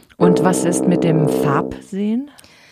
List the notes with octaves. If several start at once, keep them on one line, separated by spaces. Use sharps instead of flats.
C2 D#4 A4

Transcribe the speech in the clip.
Und was ist mit dem Farbsehen?